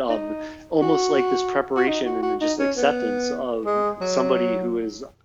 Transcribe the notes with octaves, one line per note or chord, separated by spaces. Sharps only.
D#4
F#4
F#4
D#4
F#4
F#4
D#4
C#4
B3
G#3
F#3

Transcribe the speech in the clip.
um almost like this preparation and then just acceptance of somebody who is